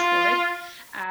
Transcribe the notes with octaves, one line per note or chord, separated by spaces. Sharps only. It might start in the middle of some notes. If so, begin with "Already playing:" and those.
Already playing: F4